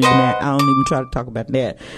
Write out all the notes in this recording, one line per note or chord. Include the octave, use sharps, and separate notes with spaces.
B4 C5 D#5 F#5
D6